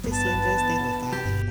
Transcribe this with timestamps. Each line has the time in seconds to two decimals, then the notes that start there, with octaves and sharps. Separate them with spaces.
0.11 E3 B3 A5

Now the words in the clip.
te sientes derrotada en el